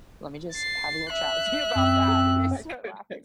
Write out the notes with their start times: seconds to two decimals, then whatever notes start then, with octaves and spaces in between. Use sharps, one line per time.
0.53 A6 C7
1.09 E5 F#6
1.75 F#2 C4